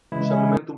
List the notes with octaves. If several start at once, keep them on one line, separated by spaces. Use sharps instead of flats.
C#3 E3 G#3 E4
C#4